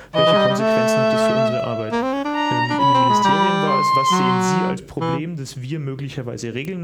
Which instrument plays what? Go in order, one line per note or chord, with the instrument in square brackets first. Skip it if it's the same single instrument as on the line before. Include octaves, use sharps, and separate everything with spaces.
[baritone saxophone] E3 [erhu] D#5
[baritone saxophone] E3
G#3
G3
G3
[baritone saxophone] A3 [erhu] E5
[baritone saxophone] A#3
C4
C#4
D4
[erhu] A#5
[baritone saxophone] D4
[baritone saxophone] C#4 [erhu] B5
[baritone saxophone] C4
G#3
G3
[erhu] C6
[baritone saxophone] F#3
E3